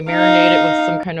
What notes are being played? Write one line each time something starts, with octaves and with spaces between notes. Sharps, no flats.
D#4 F5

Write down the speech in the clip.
marinate it with some kind